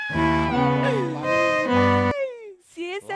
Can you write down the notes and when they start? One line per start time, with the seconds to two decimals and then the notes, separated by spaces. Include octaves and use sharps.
0.11 D#2 E4
0.51 C#3 B3
1.24 C5 D#5
1.68 G2 B3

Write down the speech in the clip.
Saiu pela culatra. Ai, se esse Lascou.